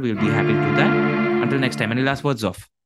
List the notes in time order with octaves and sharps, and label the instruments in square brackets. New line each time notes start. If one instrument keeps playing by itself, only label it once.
[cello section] D3 A3 F4 F5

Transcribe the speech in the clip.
We'll be happy to do that. Until next time, any last words off?